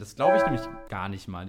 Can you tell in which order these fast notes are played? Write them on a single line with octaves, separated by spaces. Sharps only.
C#5 G5 E4